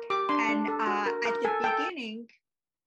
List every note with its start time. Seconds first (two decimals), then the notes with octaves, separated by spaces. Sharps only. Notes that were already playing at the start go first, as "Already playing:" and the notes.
Already playing: A#4
0.10 G4 D6
0.29 D4 C6
0.49 D4
0.68 A4
0.87 F#4
1.06 A#4
1.25 A#4
1.45 A4 G#5
1.64 A4 G5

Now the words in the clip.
And uh, at the beginning,